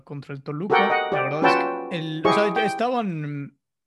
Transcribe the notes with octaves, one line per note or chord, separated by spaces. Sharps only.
F#4 G4 A4 A#4 F#5 G5
D#5 F#5
G4 D5
C#4 F4 F#4 B4 G5 A5
E4 G4 G#4 D#5 C#6
G5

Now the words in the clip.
contra el Toluca. La verdad es que, el, o sea, ya estaban